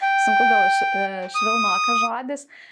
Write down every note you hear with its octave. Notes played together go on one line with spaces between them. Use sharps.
G5
D#6